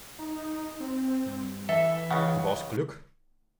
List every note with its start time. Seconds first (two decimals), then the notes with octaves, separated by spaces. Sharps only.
0.19 D#4
0.80 C4
1.69 E3 A4 E5
2.11 C#2 C#3 F#5